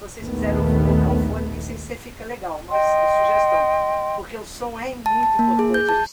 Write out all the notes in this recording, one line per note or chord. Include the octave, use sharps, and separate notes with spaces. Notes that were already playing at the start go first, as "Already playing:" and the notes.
A#1 D#2 D#3 A3 B3
D#5 G5 C6
A5
A5
A#3
G#4
G6
A5